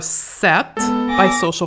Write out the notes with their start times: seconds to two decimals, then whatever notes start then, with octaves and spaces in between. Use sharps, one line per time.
0.77 G#3 B3 A4
1.09 G#5 D6 A#6